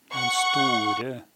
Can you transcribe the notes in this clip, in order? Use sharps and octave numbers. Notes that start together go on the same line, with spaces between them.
F#5 C#6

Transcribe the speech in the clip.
noen store